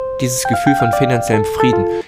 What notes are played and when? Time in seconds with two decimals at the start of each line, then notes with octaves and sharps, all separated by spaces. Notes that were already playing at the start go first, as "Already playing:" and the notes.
Already playing: C5
0.45 G5
0.54 F5
0.67 G5
0.80 F5
0.93 D5
1.34 A4
1.60 A4
1.73 F4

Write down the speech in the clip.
dieses Gefühl von finanziellem Frieden.